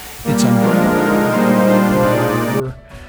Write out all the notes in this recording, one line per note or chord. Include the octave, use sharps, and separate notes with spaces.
A#2 G3 A#3
F3 G#3 D4 F4 A#4
D3 G#3 D#4 A#4
A#2 G3 A#3 D#4 C5
G3 D4 F4 C5
A#2 G#3 D#4 D5